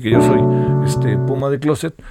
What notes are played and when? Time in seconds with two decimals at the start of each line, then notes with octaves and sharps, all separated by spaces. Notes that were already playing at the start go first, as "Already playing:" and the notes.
0.11 B2 F#3 A3 D4
0.40 C3
0.68 C#3
0.96 C3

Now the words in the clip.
que yo soy este Puma de closet.